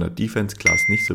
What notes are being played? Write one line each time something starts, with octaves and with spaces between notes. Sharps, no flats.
C7